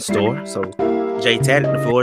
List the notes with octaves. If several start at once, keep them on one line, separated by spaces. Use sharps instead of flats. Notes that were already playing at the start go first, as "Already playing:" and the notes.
G3 E4 C7
A#3 E4 G4 F5
C#3
D#5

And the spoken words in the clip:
store. So Jay Taddy, the floor